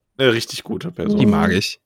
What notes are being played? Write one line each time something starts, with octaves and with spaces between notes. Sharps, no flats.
G#3